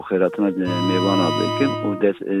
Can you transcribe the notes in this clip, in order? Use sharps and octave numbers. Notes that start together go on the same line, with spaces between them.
A#4
A2 D#4 F4 B5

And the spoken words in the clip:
خیراتنا میوانا بکیم و دست